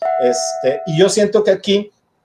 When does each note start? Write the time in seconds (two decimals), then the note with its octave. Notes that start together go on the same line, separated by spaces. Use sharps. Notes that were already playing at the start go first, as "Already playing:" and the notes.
0.02 E5 F#5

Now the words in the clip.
Este, y yo siento que aquí